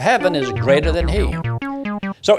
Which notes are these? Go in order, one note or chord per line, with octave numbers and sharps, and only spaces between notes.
D4
G4
A#2
F3
C#2
C2
C2
E3
A#2
C#4
G#3
G3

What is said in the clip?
heaven is greater than he. So,